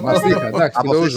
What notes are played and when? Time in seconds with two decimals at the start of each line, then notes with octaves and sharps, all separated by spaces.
0.07 D#4
0.15 D#5
0.22 G#4
0.30 D#5